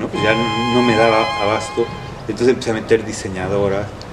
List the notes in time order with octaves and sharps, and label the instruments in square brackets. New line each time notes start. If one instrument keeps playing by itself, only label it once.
[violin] G#5 C6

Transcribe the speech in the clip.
Pues ya no, me daba abasto. Entonces empecé a meter diseñadoras,